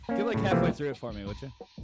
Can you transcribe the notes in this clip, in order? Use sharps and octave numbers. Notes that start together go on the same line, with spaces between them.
A#3 C#4
A2 C#3
C3 E3 F3 A3 A#3 C4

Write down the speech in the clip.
Get like halfway through it for me, would you?